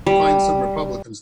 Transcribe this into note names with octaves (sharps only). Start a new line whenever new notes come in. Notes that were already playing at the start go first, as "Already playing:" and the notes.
G3